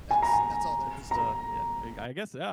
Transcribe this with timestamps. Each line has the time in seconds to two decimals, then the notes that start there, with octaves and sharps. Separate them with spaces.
0.11 G#5
0.22 A#5
0.33 G#5
1.11 A#5